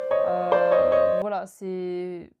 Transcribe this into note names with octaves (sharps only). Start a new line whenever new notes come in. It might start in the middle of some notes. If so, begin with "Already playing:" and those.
Already playing: C5 D5
C#5 D#5
C5 D5
C#5 D#5
C#5 D#5